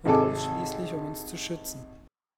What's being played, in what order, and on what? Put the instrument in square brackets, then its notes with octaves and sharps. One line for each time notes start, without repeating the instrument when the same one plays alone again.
[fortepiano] G#1 C3 G#4 A4 D6